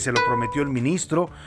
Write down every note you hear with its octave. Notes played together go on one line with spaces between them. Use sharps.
B4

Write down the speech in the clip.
se lo prometió el ministro,